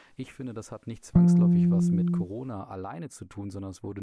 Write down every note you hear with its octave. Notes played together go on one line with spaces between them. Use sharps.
F3